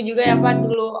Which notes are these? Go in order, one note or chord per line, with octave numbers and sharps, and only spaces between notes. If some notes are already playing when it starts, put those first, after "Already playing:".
C#3 F#3 B3 E4